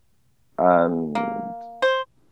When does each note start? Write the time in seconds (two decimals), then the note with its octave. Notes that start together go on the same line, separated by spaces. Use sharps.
1.15 A#3
1.82 C5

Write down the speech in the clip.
and